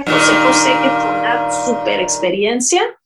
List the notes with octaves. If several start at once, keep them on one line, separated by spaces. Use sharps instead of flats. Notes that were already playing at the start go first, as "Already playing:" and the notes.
G2 A#2 D#3